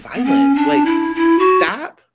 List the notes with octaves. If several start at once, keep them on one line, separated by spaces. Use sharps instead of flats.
B3
C#4
D4
E4
E4
F#4